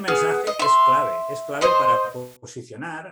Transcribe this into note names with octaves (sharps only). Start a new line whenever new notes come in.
B3 G#4 F6
D#5
E5 C6
C5 D#5 C6